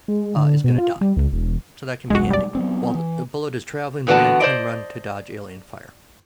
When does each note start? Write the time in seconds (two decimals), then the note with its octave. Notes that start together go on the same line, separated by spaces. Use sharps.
0.08 G#3
0.36 D3
0.64 B2
0.78 F4
1.01 G3
1.17 C#2
1.33 E1
2.10 E1 B1 F#2 G#3 F#4
2.30 G3 D5
2.55 F#3 B3 C4
2.94 E3
4.07 E2 D3 B3 F#4 D5 A5
4.40 C5 D5 D#5